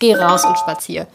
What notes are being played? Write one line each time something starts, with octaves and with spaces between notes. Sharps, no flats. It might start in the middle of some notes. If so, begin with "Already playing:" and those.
C#5
F5
D#6
E6
A5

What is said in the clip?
Geh raus und spazier.